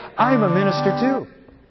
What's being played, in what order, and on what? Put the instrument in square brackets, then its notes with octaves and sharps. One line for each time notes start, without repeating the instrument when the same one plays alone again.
[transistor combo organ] D3
[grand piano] D4
[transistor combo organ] G3
[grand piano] B3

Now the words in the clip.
I'm a minister too.